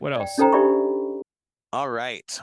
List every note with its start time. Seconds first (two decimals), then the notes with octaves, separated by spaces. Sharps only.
0.16 D5 G5
0.38 C#4 D#4 A4 C5 G5 A#5
0.53 D4 G4 D5 E5 B5 C#6